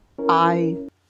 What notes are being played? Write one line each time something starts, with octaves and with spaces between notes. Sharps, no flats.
C#4 E4 A#4